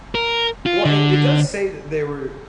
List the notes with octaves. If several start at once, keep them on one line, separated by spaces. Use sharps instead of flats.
A#4
F4
D3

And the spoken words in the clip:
Well, it, it does say that they were